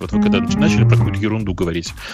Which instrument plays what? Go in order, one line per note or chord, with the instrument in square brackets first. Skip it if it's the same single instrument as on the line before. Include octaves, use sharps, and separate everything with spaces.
[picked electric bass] G#3
A#3
G3
G#3
G#2
A#2
G2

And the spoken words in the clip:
Вот вы когда нач- начали про какую-то ерунду говорить,